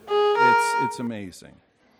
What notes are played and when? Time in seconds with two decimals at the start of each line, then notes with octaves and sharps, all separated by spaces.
0.09 G#4
0.38 A#4